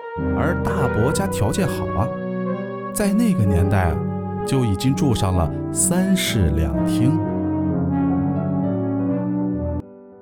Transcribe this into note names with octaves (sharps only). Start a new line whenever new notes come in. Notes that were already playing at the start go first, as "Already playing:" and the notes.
Already playing: A#4
E2 C3 D#3 G3
E2 B2 G3 B4
A#4
B4
F#2 D#3 F#3
G2 D#3 F#3 C#5
B2 F#3
C5
B2 G3 C#5
A#2 F#3
G#2 E3 G3 G#4
G4
G#4
G2 D3 F#3
A#2 G3 G#4
F#2 D#3 F#3
F2 D3 G3 E4
B2 F#3
A2 E3 G3
G#2 F3 D#4
F#2 C#3 F#3
F2 C#3 F3
C#4
G2 D3 F#3
A2 F#3
B2 F#3 D4
E2 B2 F#3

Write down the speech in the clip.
而大伯家条件好啊，在那个年代啊，就已经住上了三室两厅。